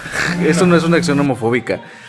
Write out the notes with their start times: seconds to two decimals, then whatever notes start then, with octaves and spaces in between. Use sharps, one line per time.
0.25 F3
0.29 F4
0.33 D4
0.37 D#3